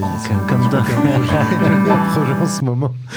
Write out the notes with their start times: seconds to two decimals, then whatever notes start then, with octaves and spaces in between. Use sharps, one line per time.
0.02 A2 A5
0.34 G3
0.49 B5
0.65 A2
0.97 D4
1.28 A2
1.59 G3
1.90 E3 A5
2.22 G3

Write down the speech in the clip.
Ils sont, comme dans- un projet, il y a un projet en ce moment